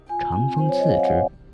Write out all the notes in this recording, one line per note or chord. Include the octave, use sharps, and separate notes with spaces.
F4 G#5
C4
F#3 C5
C#5
F#3 D#5
F5
F4 F#5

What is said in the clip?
长风次之，